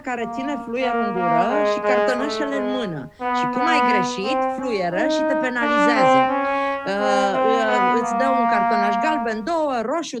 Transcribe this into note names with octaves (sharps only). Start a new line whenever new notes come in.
A#3
A#3
A#3
G#3
G#3
A3
G#3
B3
B3
C4
C#4
D#4
D4
C4
C#4
C4
C4
B3
A#3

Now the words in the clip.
care ține fluierul în gură și cartonașele în mână. Și cum ai greșit, fluieră și te penalizează. Uh, uh, îți dă un cartonaș galben, două, roșu,